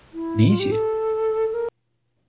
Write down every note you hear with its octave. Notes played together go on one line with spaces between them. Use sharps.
E4
F4
G4
A4
A#4